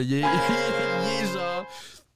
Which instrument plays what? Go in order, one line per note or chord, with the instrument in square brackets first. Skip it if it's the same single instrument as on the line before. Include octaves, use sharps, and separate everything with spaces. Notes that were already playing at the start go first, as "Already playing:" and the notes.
[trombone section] C#3 [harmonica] A#3 [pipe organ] C5 [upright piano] G#5 B5 G#6